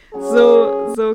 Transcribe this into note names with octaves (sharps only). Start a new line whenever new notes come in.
F#3 C#4 F#4 G#4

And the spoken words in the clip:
So, so